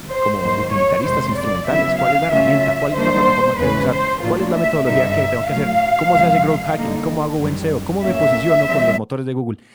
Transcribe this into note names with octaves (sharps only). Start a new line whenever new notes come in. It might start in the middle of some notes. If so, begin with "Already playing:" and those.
C5
G#2 D#3 F#3 A#3 C5
C#5
F2 C3 D#3 G#3 C5
D5
C#3 F#3 B3 E4 E5
F5
C#3 F#3 A3 C#4 F4 E5
D#3 G3 A#3 D4 C5
E2 C#3 E3 G#3 C#4 B4
C5
A2 F#3 A#3 D4 F4
E5
G2 D3 G3 B3 D#4 E5
A2 F#3 A3 F5
F2 C3 F3 G#3
D3 G3 A#3 D#4
F#2 D#3 G3
A2 F#3 A#3 C#4 E5
E3 G3 C4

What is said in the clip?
como utilitaristas, instrumentales. ¿Cuál es la herramienta? ¿Cuál es la plataforma que debo usar? ¿Cuál es la metodología que tengo que hacer? ¿Cómo se hace growth hacking? ¿Cómo hago buen SEO? ¿Cómo me posiciono con los motores de Google?